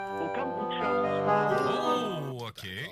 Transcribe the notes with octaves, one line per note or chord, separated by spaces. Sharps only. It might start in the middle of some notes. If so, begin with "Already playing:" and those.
Already playing: G3 G5
G2
F3
B3
G2 F5
D3 D#5
G#3 G#4
B2 G4
B3
D#4
B2